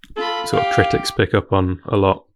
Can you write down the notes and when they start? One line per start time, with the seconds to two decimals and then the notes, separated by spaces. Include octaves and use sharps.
0.16 F4 A4 B5
0.53 G4 F5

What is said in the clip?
sort of critics pick up on a lot.